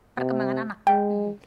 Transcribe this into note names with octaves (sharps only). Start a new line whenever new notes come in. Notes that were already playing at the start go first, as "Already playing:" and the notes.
C3
G#3 G5